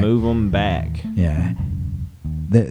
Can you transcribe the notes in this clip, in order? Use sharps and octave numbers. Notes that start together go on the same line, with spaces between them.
D#1
D#2 A2 E3
A3
A#2 F3 C4 C#4
E1 C#2 F#2
D#2